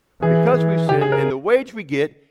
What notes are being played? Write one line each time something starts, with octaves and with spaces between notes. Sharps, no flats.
E3 G#4
E3
C#3 G4
G#4
A#4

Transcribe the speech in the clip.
because we've sinned, and the wage we get